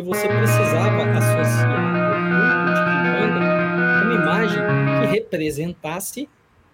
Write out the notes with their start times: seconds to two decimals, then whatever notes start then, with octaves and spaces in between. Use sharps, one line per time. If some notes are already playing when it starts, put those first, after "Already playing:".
0.11 G#3
0.30 A#2
0.48 D#4
0.66 A#2
0.85 G#3
1.03 A#2
1.21 D#4
1.39 A#2
1.58 B3
1.77 F3
1.94 D#4
2.12 F3
2.31 B3
2.49 F3
2.67 D#4
2.86 F3
3.04 B3
3.23 F3
3.41 D#4
3.59 F3
3.78 B3
3.95 F3
4.14 D#4
4.32 F3
4.50 G#3
4.68 C#3
4.87 D#4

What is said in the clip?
você precisava associar ao culto de Kimbanda uma imagem que representasse